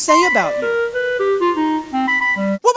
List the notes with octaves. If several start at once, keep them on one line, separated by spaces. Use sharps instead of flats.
C6
B5
D5
A#4
B4
G4
F4
D#4
C4
B5
B5
G3